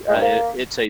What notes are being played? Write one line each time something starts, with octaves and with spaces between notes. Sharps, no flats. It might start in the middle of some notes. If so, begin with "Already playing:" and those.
G#3
G2
A#3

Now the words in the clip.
uh, it's a